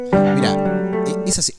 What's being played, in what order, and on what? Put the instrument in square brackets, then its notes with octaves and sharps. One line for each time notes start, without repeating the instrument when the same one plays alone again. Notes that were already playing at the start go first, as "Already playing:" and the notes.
Already playing: [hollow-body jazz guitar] B3
[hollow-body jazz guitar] D3 [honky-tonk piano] G3
[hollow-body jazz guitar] A3
F#3
A3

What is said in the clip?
Mira, e- es así.